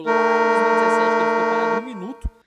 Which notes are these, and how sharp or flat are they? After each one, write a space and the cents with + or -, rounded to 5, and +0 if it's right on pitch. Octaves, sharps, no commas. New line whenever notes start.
A3 +25 D#4 -30 A#4 +0